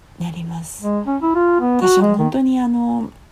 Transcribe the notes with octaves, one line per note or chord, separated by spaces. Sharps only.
G#3
C#4
E4
F4
B3
F#4
G#3
D#3